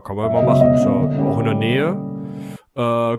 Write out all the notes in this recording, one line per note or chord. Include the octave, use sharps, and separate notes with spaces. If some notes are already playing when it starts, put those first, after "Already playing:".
F#2 E5
D#5
C#3 F#3 B3
E5
B2 D#5
G3 A#3 C#4
D3
G3 A#3 C#4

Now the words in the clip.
kann man mal machen. Ist ja auch in der Nähe. Äh,